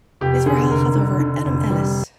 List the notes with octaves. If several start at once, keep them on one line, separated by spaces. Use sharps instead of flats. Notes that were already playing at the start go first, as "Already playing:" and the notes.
F1 G4
D3 G#4
F1 A#4
D3
D3
F1
G3